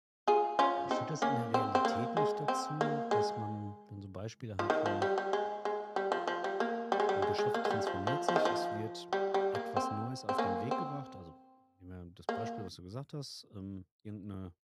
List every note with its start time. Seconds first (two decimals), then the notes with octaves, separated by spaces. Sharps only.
0.28 F4 G#4
0.59 C#4 F4
0.91 C4 D#4
1.22 A#3 C#4
1.54 C4
1.75 C4
1.85 A#3
2.17 G#3
2.48 C4
2.81 A#3
3.11 G#3
4.59 F3
4.70 D#3
4.86 F3
5.02 G3
5.18 G3
5.33 G#3
5.65 G#3
5.96 G3
6.12 F3
6.28 F3
6.44 G3
6.60 A#3
6.92 G3
7.00 G#3
7.09 G3
7.22 G#3
7.38 G#3
7.54 A#3
7.65 G#3
7.71 G3
7.87 F3
8.07 F3
8.28 F3
8.36 D#3
8.45 F3
9.13 G3
9.34 G3
9.55 A#3
9.77 C4
10.29 C4
10.38 A#3 C#4
10.71 C4
12.29 A#3